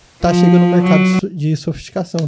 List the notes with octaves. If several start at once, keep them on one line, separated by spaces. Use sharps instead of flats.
F3
F#3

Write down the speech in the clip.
tá chegando no mercado de so- de sofisticação.